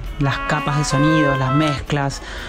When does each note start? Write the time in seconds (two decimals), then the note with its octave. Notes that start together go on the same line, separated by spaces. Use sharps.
0.23 C#4
0.70 B3
0.91 C5
1.47 E5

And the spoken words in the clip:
las capas de sonido, las mezclas,